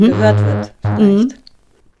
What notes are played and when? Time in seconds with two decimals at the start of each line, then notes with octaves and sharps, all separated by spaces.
0.12 G#2
0.84 G#2